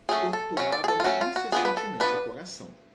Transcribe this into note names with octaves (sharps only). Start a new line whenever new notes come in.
F#3 A3 C#4 G#4
A4
F#3 A3 C#4 C#5
D5
G#4
A4
F4
F#3 A3 C#4 F#4
F4
F#4
F3 B3 D4 G#4
B4
A4
F3 B3 D4 B4